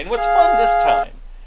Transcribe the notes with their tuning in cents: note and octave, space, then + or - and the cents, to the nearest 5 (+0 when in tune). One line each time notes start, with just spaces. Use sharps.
G#4 +0 F5 +0